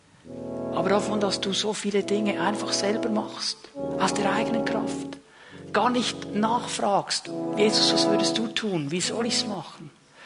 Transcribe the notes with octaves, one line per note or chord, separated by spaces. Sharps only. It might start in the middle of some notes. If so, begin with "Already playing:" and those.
E2 B2 A3 C#4 E4
B2 G#3 C#4 E4
D#2 C#3 F#3 C#4
F#2 C#3 E3
C#3 E3 B3 E4
A2 E3 B3